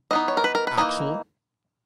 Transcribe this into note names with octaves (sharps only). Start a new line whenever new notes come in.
E3 B3 D#4 D#5
C#5
A#4
B4
A#4
B4
E3 A#3 D#4 D#5